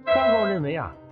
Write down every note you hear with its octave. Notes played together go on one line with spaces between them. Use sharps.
B4 C5 E5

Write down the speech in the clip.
报告认为啊。